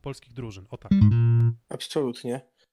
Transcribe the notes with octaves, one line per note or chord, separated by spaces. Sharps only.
G3
G#2
A#2